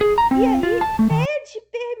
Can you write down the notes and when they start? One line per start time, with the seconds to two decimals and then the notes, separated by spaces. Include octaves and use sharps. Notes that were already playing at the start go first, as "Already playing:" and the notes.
0.01 G#4
0.18 A#5
0.31 C4
0.63 F4
0.81 A5
0.99 A3
1.11 D#3